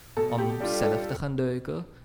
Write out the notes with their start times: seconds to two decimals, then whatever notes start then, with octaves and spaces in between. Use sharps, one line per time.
0.17 B2 A4
0.38 G4
0.60 G3 D4 F4
0.83 A4